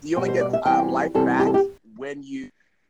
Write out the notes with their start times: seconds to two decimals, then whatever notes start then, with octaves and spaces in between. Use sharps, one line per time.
0.16 B2 G3 G5
0.28 C5
0.41 D5
0.53 E5
0.65 E2 C3 G3 G5
1.15 E2 C3 G3 A4
1.40 G4
1.46 A4
1.54 G4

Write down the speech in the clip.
Do you only get uh, life back when you